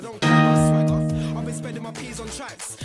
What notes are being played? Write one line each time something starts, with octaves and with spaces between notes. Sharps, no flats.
D#3 A#3 D#5